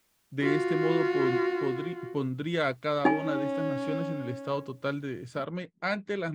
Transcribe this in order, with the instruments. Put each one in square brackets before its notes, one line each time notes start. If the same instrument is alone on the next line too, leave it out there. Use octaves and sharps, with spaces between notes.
[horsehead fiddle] F4 F#4
[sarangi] C#4 [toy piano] D#4 G#5